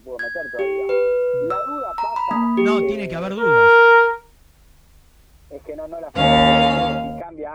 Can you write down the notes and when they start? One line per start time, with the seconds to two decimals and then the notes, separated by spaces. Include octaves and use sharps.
0.19 G#6
0.59 G4
0.89 B4
1.50 E6
1.98 A#5
2.16 B5
2.31 A#3
2.57 G4
3.40 A#4
6.15 D#2 C#4 F5